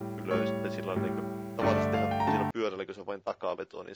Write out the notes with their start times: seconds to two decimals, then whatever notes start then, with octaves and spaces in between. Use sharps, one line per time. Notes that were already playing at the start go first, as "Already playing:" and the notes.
Already playing: A2 G3
0.30 A2 G3 C#5
0.96 A2 G3
1.61 G2 D3 A3 D5
1.73 D5
1.78 E5
1.94 F5
2.11 G5
2.20 A#5
2.27 D3 A3 A5